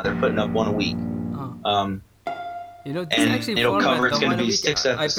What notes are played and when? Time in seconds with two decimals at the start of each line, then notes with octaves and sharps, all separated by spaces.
0.04 A#1 G2
2.27 F5
3.18 D4
3.80 B3
4.14 A2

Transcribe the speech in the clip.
They're putting up one a week. Oh. Um you know, this and actually it'll format, cover. It's to be six episodes.